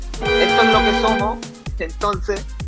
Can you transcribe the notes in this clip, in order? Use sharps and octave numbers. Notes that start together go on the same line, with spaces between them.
A#3 G#4 B4 G5